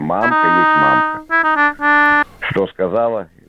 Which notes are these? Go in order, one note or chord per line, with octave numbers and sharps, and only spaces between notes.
E4
D#4
E4
D#4
D4
D4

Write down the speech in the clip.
Мамка есть мамка. Что сказала,